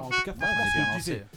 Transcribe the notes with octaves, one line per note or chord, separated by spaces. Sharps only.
F#4
G#5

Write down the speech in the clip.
en tout cas, On franchement, est ce que bien lancé.